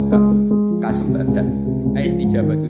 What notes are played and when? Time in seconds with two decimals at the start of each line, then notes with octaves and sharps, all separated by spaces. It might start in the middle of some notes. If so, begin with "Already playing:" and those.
Already playing: C#2
0.12 G#3
0.31 G#3
0.51 G#3
0.70 F3
0.89 C#2
1.08 C3
1.27 C#2
1.47 C#2
1.66 C3
1.86 C#2
2.04 F3
2.23 G#2
2.42 D#3